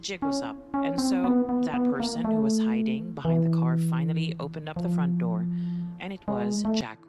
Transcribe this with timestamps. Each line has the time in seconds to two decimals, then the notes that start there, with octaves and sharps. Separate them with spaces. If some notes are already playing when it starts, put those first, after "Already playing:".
0.22 C#4
0.74 C#4
0.98 C4
1.24 B3
1.49 B3
1.74 B3
2.00 A#3
2.25 A3
3.25 E3
4.76 F3
6.28 G#3
6.65 A3